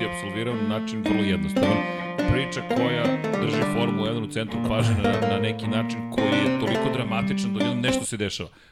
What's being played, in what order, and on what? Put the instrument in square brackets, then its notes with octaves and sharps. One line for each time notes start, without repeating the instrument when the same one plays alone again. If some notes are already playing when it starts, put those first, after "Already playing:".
Already playing: [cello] F3
A3
[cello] G3 [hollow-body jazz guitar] D#4
[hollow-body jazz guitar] C4
[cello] F3 [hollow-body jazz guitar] D4
[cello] F3 [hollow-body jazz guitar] D4
[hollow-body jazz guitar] A#3
[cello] D#3 [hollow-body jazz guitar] C4
[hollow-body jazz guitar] C4
A3
[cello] D3 [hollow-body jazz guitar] G3
[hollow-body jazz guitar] A3
G3
[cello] A#2
[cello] A2 [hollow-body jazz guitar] A#3
[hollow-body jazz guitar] A3
A#3
[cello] A#2
[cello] C3 [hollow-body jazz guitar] C4
[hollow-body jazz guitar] D4
C4
G3
[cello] C3 [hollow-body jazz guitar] A3
[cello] G3
[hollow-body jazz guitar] D4
C4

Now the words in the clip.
i absolvirao na način vrlo jednostavan. Priča koja drži Formulu 1 u centru pažnje na, na neki način koji je toliko dramatičan da odjednom nešto se dešava.